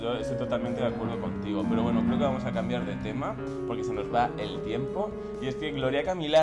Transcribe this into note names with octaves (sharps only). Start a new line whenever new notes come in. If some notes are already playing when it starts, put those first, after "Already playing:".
Already playing: C#3
C3
C#5
A#2
A2 C5
G#2
A#2 A#4
G#2
G2 A#4
A4
G2
G#4
D#4
F2 A#3
F#2
G2
G#2
B2 G#3
F#3
F3
C3 F#3
G3
C#4
C#3 G4
F#4
F#4
D3 G4
D#3
A4
E3 G#4
F#3
G3
G#3
A3
G#3
D3 A#4
C#3